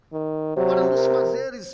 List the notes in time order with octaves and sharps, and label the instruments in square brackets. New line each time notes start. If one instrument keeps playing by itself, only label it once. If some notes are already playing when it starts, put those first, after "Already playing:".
[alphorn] D#3
[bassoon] C3 [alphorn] F#3
[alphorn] A#4